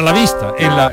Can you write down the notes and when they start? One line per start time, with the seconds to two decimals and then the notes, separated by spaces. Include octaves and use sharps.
0.08 G3 C4 G4
0.63 G3 C4 G4